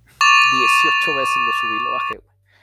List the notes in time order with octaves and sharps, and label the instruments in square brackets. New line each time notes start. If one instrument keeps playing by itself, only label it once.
[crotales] C#6 D6 A6 F7